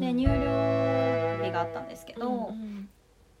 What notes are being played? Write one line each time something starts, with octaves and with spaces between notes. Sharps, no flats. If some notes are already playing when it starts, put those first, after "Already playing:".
A2 E3 B4 E5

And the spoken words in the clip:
で入寮日があったんですけど、うん